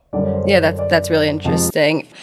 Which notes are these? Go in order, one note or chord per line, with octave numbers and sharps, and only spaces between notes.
F#2 D3 G3 D5
C#5
C5
C#5
D5
F2 C3 F3 G#3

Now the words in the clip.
Yeah, that's that's really interesting.